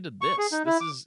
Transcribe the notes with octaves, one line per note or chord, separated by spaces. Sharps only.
C#6
G#4
D#4
E4
D6